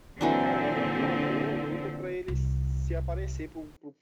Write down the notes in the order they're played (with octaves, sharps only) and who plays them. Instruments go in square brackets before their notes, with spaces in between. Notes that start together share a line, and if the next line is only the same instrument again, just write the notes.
[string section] A#2 D3 C4 [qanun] E3 F#3 D4
[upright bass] C2